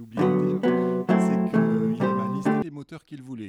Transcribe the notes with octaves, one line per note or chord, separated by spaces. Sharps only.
G2 D3 F#3 B3
C3 F#3 B3
F#2 F#3 A3 C4 E4
C3 E3 A3
C3 G3 C4 G4 C5
D3 A3 D4 G4